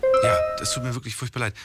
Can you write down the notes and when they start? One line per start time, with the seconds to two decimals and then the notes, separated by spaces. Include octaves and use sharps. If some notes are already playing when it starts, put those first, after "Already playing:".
0.03 C5
0.14 E6
0.24 D#5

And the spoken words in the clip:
ja, das tut mir wirklich furchtbar leid.